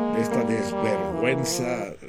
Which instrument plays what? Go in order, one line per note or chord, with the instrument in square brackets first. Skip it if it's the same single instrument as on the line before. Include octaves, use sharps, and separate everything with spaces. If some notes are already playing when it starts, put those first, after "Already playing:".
Already playing: [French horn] G#3 [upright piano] A#3
[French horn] G3 [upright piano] A#3
[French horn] G3
E3
F3